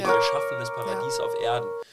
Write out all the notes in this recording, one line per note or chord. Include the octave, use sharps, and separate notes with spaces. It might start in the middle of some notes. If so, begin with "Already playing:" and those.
A#4 C#5 D6